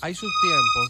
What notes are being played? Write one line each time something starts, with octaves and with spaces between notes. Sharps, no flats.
D#6